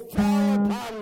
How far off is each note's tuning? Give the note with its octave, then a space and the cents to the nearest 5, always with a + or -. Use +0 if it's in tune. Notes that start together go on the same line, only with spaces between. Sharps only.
G#3 -35